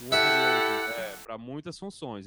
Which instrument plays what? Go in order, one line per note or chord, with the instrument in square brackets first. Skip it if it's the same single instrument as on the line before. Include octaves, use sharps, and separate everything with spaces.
[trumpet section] E4 G4 A4 [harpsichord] E5 [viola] F#5